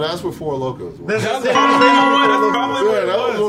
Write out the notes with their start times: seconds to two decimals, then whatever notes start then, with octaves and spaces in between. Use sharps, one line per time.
1.55 C#4 B4 C6
1.81 B5 F6 B6